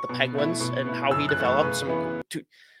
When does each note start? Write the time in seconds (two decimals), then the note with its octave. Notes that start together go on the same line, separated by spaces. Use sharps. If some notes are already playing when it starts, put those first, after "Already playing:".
Already playing: C#6
0.09 B2
0.35 A3 E4
0.60 B2
0.86 B3 E4
1.11 F#2 E6
1.29 F#6
1.37 E3 A3
1.45 C#6
1.62 C#3 B4
1.87 E3 B3 E4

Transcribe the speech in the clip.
the Penguins and how he developed some to,